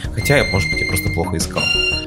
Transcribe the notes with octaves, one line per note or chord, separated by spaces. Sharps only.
C7
F6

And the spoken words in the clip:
Хотя, может быть, я просто плохо искал.